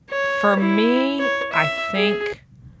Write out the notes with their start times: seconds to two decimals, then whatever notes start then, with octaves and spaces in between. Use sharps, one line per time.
0.11 C#5
0.60 E4
1.19 C#5
1.53 E5
1.95 G#4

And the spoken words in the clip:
for me, I think